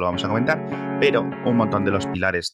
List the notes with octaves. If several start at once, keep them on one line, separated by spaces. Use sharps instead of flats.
C#3 F#3 A3 C#4
C#3 F#3 A3 C#4
C#3 F#3 A3 C#4
C#3 F#3 A3 C#4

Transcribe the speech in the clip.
lo vamos a comentar, pero un montón de los pilares